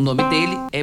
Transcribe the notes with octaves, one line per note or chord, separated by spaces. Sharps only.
C4